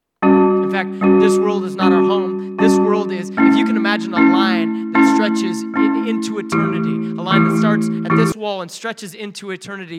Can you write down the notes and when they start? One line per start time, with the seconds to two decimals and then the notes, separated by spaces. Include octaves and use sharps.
0.22 G3 C#4 F#4
1.01 G3 C#4 F#4
1.80 G3 C#4 F#4
2.59 G3 C#4 F#4
3.37 A3 C#4 E4
4.16 A3 C#4 E4
4.95 A3 C#4 E4
5.74 A3 C#4 E4
6.52 E3 A3 E4 G4
7.31 E3 A3 E4 G4
8.10 E3 A3 E4 G4